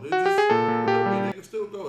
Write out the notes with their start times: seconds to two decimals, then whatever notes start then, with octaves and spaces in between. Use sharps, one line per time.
0.12 F#4
0.26 G4
0.38 G#4
0.50 A#2 A4
0.68 A#2
0.86 A#2 G4
1.06 G3